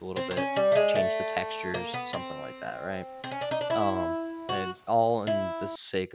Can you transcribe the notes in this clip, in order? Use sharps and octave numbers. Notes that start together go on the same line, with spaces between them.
C4
C4
C#4
G3
A3
G#3
A3
A#3
B3
C4
C4
C#4
D4
D#4
D4
E4
F#4
E4